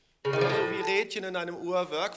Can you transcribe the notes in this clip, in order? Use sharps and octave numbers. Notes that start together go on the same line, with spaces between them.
C#3
D#3
F3
A2